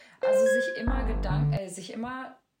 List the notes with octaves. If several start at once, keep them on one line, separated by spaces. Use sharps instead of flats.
C5
G#6
G1
D3